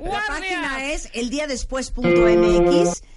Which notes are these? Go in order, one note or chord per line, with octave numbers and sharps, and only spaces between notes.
F3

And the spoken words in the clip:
La página es eldiadespues.mx.